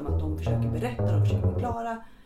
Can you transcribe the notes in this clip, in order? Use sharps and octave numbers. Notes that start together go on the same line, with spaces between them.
E2
A#2
G#2
F#2
F#2
F#2